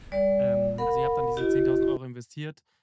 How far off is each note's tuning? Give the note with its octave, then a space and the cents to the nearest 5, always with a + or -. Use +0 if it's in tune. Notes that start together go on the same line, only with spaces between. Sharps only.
G3 +20 D5 -30
A#4 -15 F#5 -35 B5 +0
E4 +35 G4 -40 D#5 +0